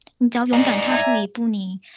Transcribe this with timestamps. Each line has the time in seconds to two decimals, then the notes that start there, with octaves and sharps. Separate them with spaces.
0.53 G#2 D5 D#5
0.90 E5 G#5 A#5